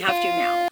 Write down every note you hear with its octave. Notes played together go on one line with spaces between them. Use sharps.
F4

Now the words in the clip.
have to now.